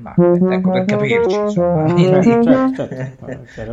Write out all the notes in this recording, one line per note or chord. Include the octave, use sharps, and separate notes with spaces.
F3
F#3
F#3
G#3
A#3
F#3
G#3
F3
D#3
F3
F#3
A#3
C4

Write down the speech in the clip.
Macbeth, ecco per capirci, insomma, quindi certo, certo, certo.